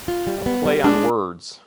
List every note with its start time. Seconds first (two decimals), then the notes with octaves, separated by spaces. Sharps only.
0.08 F4
0.27 G3
0.46 B3
0.65 G3
0.84 G#3 D4